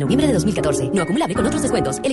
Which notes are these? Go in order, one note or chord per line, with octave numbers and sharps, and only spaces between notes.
D#2 B2 D3
C#4 D4 F4 G4 G#4 C#5
A#6 C#7
A#1 A2 D4 D#6 F#6 A6
F4 G#4 F#5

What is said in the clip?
noviembre de 2014. No acumulable con otros descuentos. El